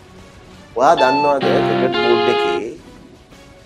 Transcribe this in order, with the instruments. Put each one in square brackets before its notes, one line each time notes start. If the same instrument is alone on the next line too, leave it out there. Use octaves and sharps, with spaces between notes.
[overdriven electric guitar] A5
[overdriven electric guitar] C3 G3 [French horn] F4
[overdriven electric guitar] F4 [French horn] G#4